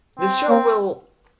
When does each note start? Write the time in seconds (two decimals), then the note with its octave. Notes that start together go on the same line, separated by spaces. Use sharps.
0.19 C4
0.49 A#3 C4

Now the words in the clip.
this show will